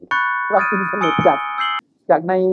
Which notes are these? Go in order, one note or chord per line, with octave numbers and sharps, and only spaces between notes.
B5 C#6 F#6 G6 A6 C#7
D#6 F6 G#6 A6 D7 D#7
G#5 D#6 E6 C#7 D7 G7
C#7
E6 G6 C7 F#7 G7